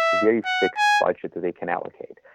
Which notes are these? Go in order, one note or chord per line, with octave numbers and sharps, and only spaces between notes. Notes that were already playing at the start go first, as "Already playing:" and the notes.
Already playing: E5
F#5
G#5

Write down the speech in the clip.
very fixed budget that they can allocate.